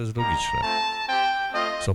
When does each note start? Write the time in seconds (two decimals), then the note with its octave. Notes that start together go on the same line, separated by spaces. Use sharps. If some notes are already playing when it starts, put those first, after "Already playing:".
0.18 G3 A#3 D#4 A#5
0.63 A3 C4 F4 A5
1.07 C4 G4 G5
1.52 A3 C4 F4 D#5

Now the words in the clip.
jest logiczne. Są